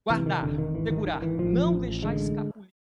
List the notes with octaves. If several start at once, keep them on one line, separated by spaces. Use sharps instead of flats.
C3 E3
D#3
E1 D3
D#3
G#1 E3
D#3
G#1 D#3
E3
A1 F3
A1
D3 G#3